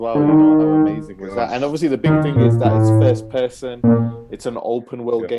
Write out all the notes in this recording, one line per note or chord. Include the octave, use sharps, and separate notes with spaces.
D3
D#3
D#3
A#2
A2
A#2